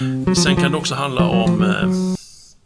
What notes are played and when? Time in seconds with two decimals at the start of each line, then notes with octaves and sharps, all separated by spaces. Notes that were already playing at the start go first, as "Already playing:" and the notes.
Already playing: C3
0.27 F#3
0.37 F3
0.47 F#3
0.57 F3
1.19 F3
1.32 F#3
1.46 F3
1.59 F#3
1.82 F#3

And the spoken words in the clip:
Sen kan det också handla om